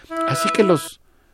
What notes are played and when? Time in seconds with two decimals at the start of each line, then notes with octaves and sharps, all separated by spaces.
0.10 E4
0.32 B4 E5
0.54 E4